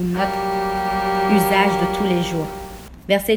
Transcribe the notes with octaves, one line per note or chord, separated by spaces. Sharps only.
F#3 G3 A#3 G4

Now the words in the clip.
notre usage de tous les jours. Verset